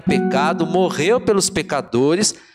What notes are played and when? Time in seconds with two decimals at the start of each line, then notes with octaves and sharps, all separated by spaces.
0.07 F#3 G3 A#3 F#4 F#5